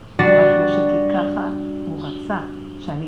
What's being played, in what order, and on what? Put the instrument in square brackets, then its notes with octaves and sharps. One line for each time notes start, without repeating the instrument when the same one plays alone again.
[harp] G3 D4 F#4 A6 A#6 D#7